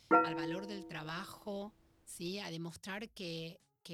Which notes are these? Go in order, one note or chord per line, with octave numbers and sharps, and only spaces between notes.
E4 B4 F5 A#5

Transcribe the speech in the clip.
al valor del trabajo, ¿sí? a demostrar que,